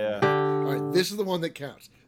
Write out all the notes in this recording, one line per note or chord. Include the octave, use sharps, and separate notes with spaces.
D3 G4